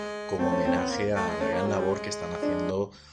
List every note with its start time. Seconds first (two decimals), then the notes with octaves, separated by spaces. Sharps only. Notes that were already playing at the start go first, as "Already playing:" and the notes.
Already playing: G#3
0.39 A3 C4
0.52 C#4
0.65 C4
0.78 B3
0.90 A#3
1.15 A3
1.28 G#3
1.40 A3 C#4
1.53 A#3
1.67 F#3
1.79 G3
1.92 G#3
2.42 D4